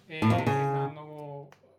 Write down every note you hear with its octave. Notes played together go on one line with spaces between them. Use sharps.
A2
F2
C3
C#3